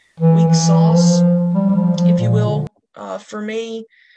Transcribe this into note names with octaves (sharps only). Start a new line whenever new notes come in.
E3
E3
F3
G3
G3
F3
F3
A#2
D3